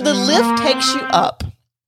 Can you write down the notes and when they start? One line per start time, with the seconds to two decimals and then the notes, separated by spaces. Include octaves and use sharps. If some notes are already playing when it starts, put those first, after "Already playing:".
Already playing: G3
0.29 A#3
0.68 C4